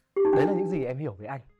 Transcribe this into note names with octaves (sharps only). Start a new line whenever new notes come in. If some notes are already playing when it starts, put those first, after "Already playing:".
G4
D#4
D4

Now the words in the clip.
đấy là những gì em hiểu về anh.